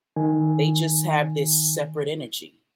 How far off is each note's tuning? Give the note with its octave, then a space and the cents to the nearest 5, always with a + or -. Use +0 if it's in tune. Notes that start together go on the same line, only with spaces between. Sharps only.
D#3 +0 G#5 +0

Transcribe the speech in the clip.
They just have this separate energy.